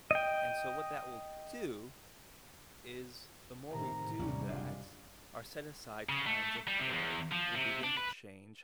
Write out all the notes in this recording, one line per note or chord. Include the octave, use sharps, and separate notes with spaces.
D#5 G5
A2 C3 D#3 A#5
A1 D#2 C3 G3 C#4
F#1 G#3 D4 F4
C#3
A3
G3
C3
E2
F3
C3
D4
B4